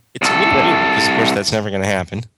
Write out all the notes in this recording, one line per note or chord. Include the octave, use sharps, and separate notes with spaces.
C2 A4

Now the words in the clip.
It's a little Yeah. weird because, of course, that's never going to happen.